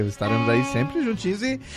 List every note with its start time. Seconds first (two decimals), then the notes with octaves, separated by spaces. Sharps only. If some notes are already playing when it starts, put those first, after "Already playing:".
0.24 C#4